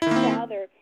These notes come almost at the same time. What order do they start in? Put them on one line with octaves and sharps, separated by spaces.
E4 D#3 A#3 C4